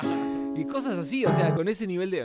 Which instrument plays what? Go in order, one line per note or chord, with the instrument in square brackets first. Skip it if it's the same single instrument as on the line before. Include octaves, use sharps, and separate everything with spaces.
[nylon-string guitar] C#4 E4 G#4
[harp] D3 E3 G3 [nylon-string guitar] G#4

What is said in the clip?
y cosas así, o sea, con ese nivel de...